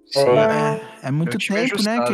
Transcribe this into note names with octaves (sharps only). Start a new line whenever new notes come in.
C#3
B2
A3